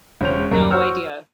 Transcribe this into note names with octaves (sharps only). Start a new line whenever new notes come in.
E1 C#3 C#4 C5 F7
D#1 F#2 A#4
F#4 C5 C#5 E6 F6